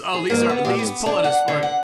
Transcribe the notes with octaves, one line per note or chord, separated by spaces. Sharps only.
G#4
A#3
B3
G4
B3
D4
F#5
D3
F#5